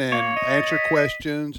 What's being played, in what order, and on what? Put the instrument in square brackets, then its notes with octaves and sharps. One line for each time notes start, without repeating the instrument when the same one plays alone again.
[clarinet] A#3 [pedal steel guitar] C#5
[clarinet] D#5
[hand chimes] A6
B6